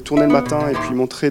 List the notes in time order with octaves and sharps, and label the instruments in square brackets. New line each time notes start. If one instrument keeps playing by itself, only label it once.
[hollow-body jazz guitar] E5
B3
B2
C3
D#2 A2 D#3 G4 C6